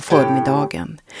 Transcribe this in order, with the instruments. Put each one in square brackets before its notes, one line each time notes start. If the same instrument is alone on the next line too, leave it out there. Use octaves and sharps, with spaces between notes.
[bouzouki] A2 G4 G5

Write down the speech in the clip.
förmiddagen.